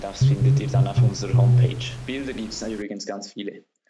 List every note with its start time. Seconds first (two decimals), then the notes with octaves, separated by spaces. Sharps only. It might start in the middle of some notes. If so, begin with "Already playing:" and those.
0.21 C3
0.26 C#3
0.41 C3
0.51 C#3
0.75 C3
0.97 B2
1.33 B2